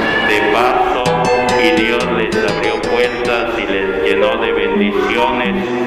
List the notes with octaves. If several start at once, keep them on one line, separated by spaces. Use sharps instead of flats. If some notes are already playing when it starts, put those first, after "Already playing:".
G5
D#4
B5
F#4
G#5
E3
A5
B3
A3
F2
A3
E3
G#4
B3
G4
F#4
A#4
C5
A#4
A#4
G#3
F#4
A#5
G3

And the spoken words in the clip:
de paso y Dios les abrió puertas y les llenó de bendiciones